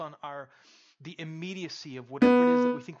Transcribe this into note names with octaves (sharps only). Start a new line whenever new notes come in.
B3